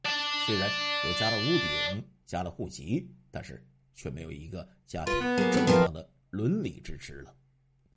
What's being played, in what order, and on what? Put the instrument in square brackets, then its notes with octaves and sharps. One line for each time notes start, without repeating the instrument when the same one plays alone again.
[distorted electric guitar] D5 A5
[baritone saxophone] F4 [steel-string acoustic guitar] B4
[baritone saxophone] B3
[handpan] F#3 G#4 [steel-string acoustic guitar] A#3
[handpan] E3 A4 B4 [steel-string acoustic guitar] G3 G4
[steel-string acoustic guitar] F3 F4 G4 [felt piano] C4 B4 [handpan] A#4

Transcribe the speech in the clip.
虽然有家的屋顶、家的户籍，但是却没有一个家庭正常的伦理支持了。